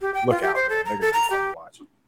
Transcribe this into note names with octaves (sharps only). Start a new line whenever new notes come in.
G4
G5
F4
G4
C5
A4
A#5
A4
A#5
G4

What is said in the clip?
look out, man. They're going to be fun to watch.